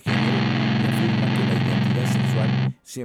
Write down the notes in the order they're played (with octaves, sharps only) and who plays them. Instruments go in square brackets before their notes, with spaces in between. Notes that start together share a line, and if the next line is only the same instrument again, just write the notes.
[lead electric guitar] C2 A2